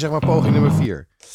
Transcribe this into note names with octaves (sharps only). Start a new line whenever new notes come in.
F1
G#2 C3 G3 G#3
G2 D#3 E3